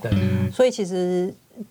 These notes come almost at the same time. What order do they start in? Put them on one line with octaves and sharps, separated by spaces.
G2 F#3 B2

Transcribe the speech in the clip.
对，所以其实